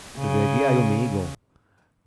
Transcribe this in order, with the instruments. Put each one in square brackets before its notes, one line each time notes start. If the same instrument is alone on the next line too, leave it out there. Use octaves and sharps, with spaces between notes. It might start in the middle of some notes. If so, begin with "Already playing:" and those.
[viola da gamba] C#3